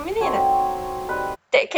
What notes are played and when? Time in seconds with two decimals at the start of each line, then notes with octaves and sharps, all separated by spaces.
0.20 F#3 A3 C4 D#4 C#5
1.09 G3 C4 D#4 B4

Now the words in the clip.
menina. Te-